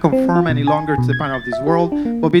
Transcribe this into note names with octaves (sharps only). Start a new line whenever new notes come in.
C4
F4
B2
G#5
B2
G#6
A6
E5
G4
D4
A#3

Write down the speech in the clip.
conform any longer to the pattern of this world, but be